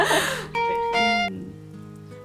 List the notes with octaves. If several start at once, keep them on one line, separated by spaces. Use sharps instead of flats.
A#4
F5